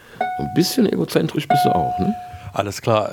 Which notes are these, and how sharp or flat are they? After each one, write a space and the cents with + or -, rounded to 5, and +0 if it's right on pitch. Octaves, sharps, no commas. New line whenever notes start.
F#5 -10
F#5 -40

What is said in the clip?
So ein bisschen egozentrisch bist du auch, ne? Alles klar.